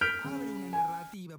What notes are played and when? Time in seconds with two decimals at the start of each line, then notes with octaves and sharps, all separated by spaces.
0.01 F6 G6 B6 D7 F7
0.24 C#3
0.73 G#5